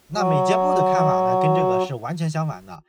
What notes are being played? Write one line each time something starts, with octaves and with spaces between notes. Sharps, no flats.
F#3 F#4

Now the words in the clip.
那美捷部的看法呢，跟这个是完全相反的。